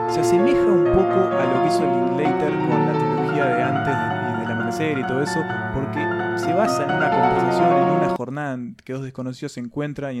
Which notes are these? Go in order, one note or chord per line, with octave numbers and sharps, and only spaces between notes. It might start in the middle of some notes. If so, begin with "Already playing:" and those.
Already playing: A#2 A4 A5
F4 F5
A#2
F4 F5
F3 C#5
F3
A#2 D#5
F5
A#2 D#5
F#3 C#5
F4 F5
F#3 F4 F5
F4 F5
F#3
C3
C3 F#4 F#5
D#3
A#5
F#3 A4 A5
C3 A4 A5
C3 F#4 F#5
F5 F6
D#3 F5 F6
F5 F6
A2 F5 F6
F#5 F#6
A2 A5 A6
F#6
A5 A6
F#3 F#5 F#6
F#3 F6
F#6
A#2 F5 F6
A#2
F6
F#3 F#5 F#6
F#3 A5 A6
A2 F#5 F#6
A2
F3 A5 A6
F6
F3 F#5 F#6
C3 F5 F6
C3 D#5 D#6
F#3 F#5 F#6
F5 F6
F#3 A4 A5
F#4 F#5
C3 F4 F5
D#5
C3 F4 F5
C#5 C#6
F#3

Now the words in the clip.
Se asemeja un poco a lo que hizo Linklater con la trilogía de antes y del amanecer y todo eso. Porque se basa en una conversación, en una jornada que dos desconocidos se encuentran y